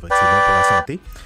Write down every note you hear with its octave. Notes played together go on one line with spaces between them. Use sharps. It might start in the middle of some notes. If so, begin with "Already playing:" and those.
B4 D5 G5